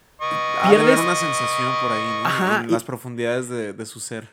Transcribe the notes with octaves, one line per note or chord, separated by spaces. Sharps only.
D#5 C#6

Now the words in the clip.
Ha de haber una sensación por ahí, ¿no? Ajá, En y- las profundidades de, de su ser.